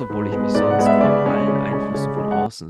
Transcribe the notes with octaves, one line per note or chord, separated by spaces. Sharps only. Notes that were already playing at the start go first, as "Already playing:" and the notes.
Already playing: B4
G#2
G#3 B3
G#2 D5
F#5
G#3 B3
E5
C#3 D5
G#3 C#4
C#3
G#3 C#4
C#3
G#3 C#4
F#5